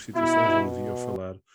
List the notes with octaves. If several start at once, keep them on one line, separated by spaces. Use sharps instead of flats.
B2 E4